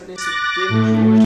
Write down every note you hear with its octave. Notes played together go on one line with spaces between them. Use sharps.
D6 F#6 A6 A#6
A2 A3